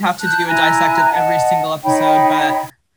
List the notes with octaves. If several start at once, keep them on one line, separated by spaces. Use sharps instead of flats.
A5 F#6 G6
E4 G#5 A#5 F#6
D#5 F#5 A5
D#4 C#5 G5 B5